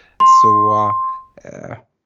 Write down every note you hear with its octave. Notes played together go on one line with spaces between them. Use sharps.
C6